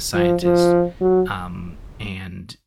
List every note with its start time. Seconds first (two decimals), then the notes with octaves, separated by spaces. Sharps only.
0.15 F3
0.43 F3
1.01 F#3